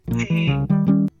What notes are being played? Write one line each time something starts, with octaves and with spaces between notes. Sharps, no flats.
A#1 A#2
E3
C2 C#3
D#3 G3
D#3 G3 C#4